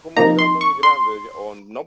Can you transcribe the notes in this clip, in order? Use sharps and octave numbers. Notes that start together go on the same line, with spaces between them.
C3 F3 A#3 D#4 A#5
C6
C#6
C6